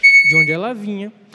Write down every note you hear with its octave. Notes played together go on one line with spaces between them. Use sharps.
C#7